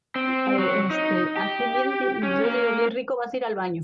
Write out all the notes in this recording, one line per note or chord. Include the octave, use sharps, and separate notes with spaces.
C4
F#3
D#4
G4
C#4
A#3